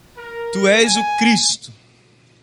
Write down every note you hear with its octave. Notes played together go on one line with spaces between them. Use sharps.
A#4
G#5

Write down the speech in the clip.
Tu és o Cristo,